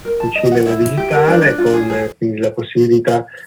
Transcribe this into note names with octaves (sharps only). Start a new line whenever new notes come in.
A#4
A5
D#5
F#5
E4
E4
G4
A#4
D4
D4
F4
G#4
G#4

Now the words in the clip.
in cinema digitale con quindi la possibilità